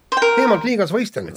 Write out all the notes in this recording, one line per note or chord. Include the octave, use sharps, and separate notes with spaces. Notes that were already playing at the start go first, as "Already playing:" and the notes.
C5
G5
A#4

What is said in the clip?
Teemant liigas võistelnud.